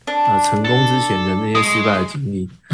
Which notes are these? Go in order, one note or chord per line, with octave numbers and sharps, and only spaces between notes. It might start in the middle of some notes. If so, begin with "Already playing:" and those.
D4
A4
G#3 C#6 D#6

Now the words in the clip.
呃成功之前的那些失败的经历。